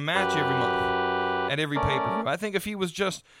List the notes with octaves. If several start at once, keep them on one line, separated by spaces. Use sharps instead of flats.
F#2 G4 B4
A3 C#4 A#4 D5